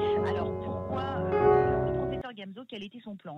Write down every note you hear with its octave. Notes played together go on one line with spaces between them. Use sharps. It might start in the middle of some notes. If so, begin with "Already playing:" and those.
Already playing: F#2 G#4
F#2
F#2
F#2
F#2
F#3
G#4
C2 F#4
C2
F#3